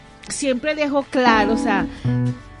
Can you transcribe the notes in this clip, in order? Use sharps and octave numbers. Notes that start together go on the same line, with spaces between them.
A#3 C#4 D#4 B4 G#5
B2 B3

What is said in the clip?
siempre dejo claro, o sea,